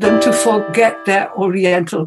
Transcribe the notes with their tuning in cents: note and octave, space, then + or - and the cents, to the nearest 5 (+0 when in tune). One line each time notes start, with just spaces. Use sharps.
E4 -15 G4 +5 D5 +0